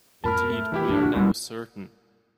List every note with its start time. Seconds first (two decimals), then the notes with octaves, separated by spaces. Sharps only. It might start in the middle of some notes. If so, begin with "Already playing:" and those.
0.24 F2 G#2 A#4 A5 B5 F6
0.51 A3
0.72 D#3 E3 E4 G4
0.88 G2 F3 D4
1.02 C#3 F4 F#4
1.14 D1 F#2 G3 E4